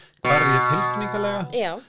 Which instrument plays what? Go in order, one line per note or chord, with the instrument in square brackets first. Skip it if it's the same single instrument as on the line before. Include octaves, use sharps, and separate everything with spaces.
[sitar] B2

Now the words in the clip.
hvað er ég tilfinningalega, já,